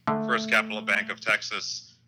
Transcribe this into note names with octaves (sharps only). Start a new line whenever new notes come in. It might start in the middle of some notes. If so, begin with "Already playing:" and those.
D3 G#3 A3